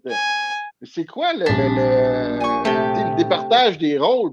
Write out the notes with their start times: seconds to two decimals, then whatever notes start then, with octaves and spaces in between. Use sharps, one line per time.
0.11 G#5
1.46 A#1 G3 D4 B6
2.40 G#5 C#6
2.65 C3 A3 G4 G5 A5